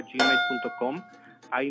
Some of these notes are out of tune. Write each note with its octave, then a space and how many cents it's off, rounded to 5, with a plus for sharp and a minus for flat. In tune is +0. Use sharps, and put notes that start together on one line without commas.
F5 +35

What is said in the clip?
gmail.com Ahí